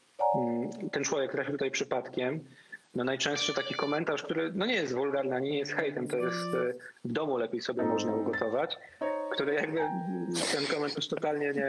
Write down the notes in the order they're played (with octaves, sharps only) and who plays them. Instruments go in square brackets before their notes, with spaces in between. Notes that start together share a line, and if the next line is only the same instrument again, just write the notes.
[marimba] C#5 D5 F#5 G#5 A#5
[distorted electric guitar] D5
[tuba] D3
[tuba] F3 [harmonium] D5
[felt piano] G#2 C4 D#4 A4
A6
D#4 C5 C#5
G5 G#5 A#5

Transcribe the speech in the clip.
mm, ten człowiek trafił tutaj przypadkiem. No najczęstszy taki komentarz, który no nie jest wulgarny, ani nie jest hejtem, to jest w domu lepiej sobie można ugotować, który jakby ten komentarz totalnie nie...